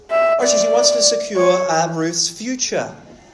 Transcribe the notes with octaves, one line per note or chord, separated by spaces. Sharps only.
E5
D5
C#5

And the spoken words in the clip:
Or she wants to secure uh, Ruth's future.